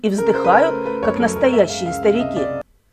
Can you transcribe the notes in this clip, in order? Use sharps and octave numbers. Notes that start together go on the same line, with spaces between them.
C#3 A#4
C#3 C5
B4
C#3 A#4
A3
A3 B4
F#2 C#5
F#3 A4
F#2 A#4
G#3 E5
G#3 F5
C#2 F5
C3 F5
E5
C3 D#5
C#2 D5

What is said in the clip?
и вздыхают, как настоящие старики?